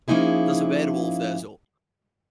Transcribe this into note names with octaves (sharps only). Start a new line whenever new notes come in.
F3 A#3 C#4 D#4 E4 G#4